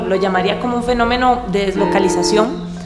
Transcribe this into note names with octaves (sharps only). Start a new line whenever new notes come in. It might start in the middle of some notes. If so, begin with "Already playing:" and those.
C#6
D#4 F4 A4 A5 A#5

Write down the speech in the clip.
lo llamaría como un fenómeno de deslocalización